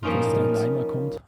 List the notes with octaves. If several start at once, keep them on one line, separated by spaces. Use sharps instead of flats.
F3 G3 A#3 C#4 D#4 F4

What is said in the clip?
Vielleicht ein Leimer kommt.